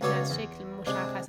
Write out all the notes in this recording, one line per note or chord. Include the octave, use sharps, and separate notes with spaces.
C#2 B2 A4 C#5 D5
E2
C3 G#3 D4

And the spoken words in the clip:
که از شکل مشخص